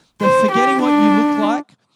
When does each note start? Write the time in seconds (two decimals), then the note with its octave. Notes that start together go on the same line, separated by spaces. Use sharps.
0.21 C5
0.52 G4
0.82 D4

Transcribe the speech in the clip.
the forgetting what you look like